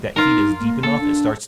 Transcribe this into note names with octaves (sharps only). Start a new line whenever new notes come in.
D#4 F4 A#4
A#3
A#3 A4
D4